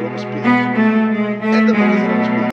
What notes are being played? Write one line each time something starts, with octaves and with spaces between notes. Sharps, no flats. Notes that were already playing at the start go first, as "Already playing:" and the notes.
Already playing: B2 G#3
B3
A3
G#3
A3
B2 F#3 G#3
A3